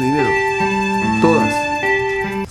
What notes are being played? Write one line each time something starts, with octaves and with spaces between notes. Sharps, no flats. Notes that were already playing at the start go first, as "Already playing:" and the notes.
Already playing: A5
G4
G3
A2
D4
G4
G3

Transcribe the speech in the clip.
dinero. Todas. O